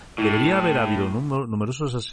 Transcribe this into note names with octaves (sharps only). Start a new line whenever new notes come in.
A2 E4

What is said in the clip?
debería haber habido numerosos